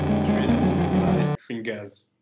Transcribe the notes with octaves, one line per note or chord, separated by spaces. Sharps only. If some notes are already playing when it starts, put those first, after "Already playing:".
Already playing: F2 D3
G#3
G#3
F2 D3 A#3
F#3
F3
F#3
D3 F#3